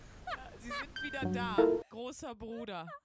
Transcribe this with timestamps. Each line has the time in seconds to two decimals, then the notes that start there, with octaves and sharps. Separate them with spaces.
0.96 G6
1.22 G2 F#3
1.58 A#3 E4 F4 A4 A#4